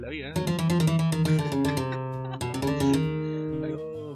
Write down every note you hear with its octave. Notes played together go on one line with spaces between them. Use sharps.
F#3
F3
E3
F3
D#3
E3
E3
D#3
D#3
D3
C#3
D3
C3
B2
C3
C#3
D3
C#3
D#3